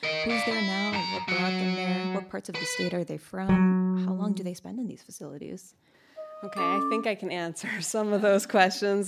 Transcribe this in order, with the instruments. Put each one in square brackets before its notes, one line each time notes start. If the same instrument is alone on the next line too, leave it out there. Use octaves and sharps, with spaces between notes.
[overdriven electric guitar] A#4 D#5
D5 F5
E4
F#2 A#5
F#3 F#4
B4
[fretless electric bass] F#3
[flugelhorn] D#5
[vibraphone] C#4 A4 D6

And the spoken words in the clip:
Who's there now? What brought them there? What parts of the state are they from? How long do they spend in these facilities? Okay, I think I can answer some of those questions.